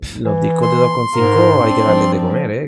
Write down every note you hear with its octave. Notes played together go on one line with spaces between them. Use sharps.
E3
C6
G#2 A#4
C4 D4
F3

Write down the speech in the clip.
Los discos de 2,5 hay que darles de comer, ¿eh?